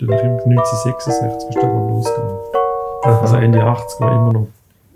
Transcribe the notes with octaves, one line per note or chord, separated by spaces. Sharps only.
G4 B4 E5
B4 E5 B5 D6
E4 A#4 D5 F#5
E4 G4 B4 F#5
A#4 D5 A#5
A#4 C#5 F#5 C#6
A#4 D5 G5 B5
B4 D5 A#5
B4 E5 A#5 C#6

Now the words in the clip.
dann 1966 ist da gerade losgegangen. Aha. Also Ende 80 war immer noch